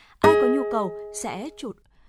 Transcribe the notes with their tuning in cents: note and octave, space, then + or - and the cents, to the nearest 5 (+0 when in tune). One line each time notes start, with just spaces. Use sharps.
G#4 +0 D#5 +30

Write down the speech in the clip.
Ai có nhu cầu sẽ chụt